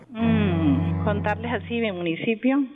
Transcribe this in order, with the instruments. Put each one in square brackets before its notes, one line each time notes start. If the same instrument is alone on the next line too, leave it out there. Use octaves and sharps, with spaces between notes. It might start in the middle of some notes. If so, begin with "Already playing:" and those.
[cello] F#2 E3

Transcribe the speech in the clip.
Mm, contarles así de municipio